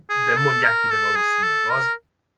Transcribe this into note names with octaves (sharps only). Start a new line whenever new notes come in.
G#4
A4
A#4
A4
G#4
A4
A#4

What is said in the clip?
de mondják ide valószínűleg az.